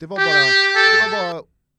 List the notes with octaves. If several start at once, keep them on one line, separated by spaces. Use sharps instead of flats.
G4
A4